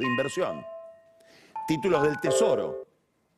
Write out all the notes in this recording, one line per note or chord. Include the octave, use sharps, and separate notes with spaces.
C6 A#6 D#7 F7
E5
A5
G#5 C6 F#6
G4 A4 C5 D5 E5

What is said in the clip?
de inversión títulos del tesoro,